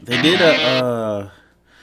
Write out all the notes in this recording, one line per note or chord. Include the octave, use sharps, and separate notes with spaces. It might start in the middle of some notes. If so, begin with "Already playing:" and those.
E2
F2
G#2
C3
D#3